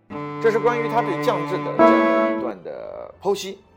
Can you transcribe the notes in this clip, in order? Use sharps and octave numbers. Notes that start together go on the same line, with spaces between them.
D3
A3 A#3 E4 B4 C#5 E5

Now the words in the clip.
这是关于他对将制的这样的一段的剖析。